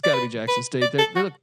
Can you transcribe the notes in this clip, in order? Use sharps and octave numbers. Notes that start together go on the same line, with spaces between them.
D5
B4
B4
D5
A4
F#4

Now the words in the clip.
got to be Jackson State. They're, they look